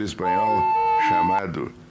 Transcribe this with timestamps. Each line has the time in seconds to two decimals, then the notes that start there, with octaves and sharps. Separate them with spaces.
0.22 C#5 A5
0.48 F#4
0.74 A#4
1.01 D#4